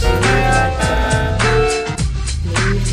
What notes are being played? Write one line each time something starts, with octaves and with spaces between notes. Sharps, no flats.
B2 A#4
D3 F#3 C4
F2 G#2 A3 B3 D#4
D3 A#3 F#4 A4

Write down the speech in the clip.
Smooth like butter. Smooth